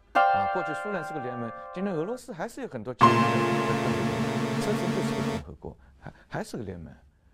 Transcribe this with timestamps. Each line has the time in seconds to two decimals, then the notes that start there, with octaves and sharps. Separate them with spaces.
0.15 C5 D5 F5 G5
3.01 A#2 C#3 A3 A#3 C6